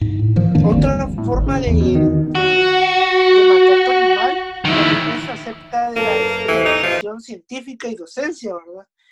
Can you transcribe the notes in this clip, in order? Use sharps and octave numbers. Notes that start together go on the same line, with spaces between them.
G#2
A2
D#3 F3
F2 D#3 A#3 D4
G1 D2 G3 C4
A2
G#1
C#3
E2
B2
D#3
F#4
D#3 E4
F#2 A#3 A4 B4
E2 E3 G4 C5
D#4
F3 G4